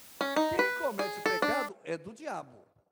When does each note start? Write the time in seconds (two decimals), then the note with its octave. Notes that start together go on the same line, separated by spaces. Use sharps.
0.21 C#4
0.36 D#4
0.59 B4
0.99 G#4
1.26 A4
1.42 D4